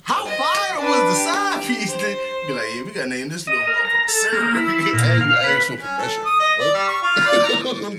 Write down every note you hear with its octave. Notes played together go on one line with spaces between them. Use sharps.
D#5
D4 B4
G4
C5
D#5
A#4
A#5
A4
A#3
E4
A#2
F5
B4
C#4
A4
D#6
D#5
D5
G3
C#6
F4
D5
A#5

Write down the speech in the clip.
how fire was the side piece? To be like, yeah, we gotta name this little motherfucker Sir. And you ask for permission. Like what? what